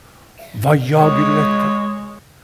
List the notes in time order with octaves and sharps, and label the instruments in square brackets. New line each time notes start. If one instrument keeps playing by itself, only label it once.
[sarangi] G#3 [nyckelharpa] C#5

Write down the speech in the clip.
Hva jager du etter?